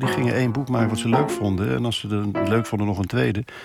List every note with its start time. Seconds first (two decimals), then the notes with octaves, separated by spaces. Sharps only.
0.03 G#2 F#3
0.79 A#2
1.12 A#1 A3 C#4 G5 A#5
1.30 F4
2.35 E4 D5 E5 E6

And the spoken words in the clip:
Die gingen één boek maken wat ze leuk vonden. En als ze het leuk vonden, nog een tweede.